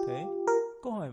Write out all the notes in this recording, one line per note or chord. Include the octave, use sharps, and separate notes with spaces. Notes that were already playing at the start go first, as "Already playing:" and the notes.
Already playing: F4 G4
A#4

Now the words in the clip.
thế? Câu hỏi